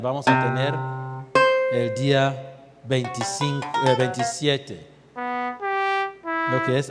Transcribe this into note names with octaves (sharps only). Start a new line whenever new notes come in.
C3
C5
F#4
G3
B4
D3
A#4
A4
F#3
A#3
B3
G4
E4